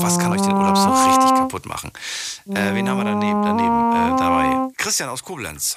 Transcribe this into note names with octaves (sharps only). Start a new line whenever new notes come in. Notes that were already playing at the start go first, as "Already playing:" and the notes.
Already playing: F3
G3
C4
G3
G#3
A#3
C4